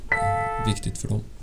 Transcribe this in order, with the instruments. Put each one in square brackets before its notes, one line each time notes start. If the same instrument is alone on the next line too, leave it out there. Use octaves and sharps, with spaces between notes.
[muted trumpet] A4 [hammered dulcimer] F5 [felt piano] B6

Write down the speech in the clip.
Eh, viktigt för dem.